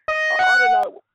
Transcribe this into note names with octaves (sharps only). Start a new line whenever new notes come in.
D#5
F#5